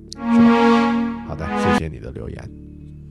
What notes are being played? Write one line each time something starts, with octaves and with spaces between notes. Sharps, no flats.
A#3 C#4
G#3 B3